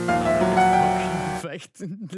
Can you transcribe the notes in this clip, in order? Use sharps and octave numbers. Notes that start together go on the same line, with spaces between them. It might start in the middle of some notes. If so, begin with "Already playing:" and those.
Already playing: A#2 F3
D#2 F5
E5
F#3
F#5
G5